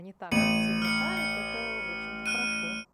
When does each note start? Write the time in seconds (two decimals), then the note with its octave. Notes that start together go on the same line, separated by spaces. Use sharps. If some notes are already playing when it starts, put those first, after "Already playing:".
0.32 A1 C#7 D#7 F#7
0.82 F6 C#7
1.17 C#7
2.26 F6 F#6 D#7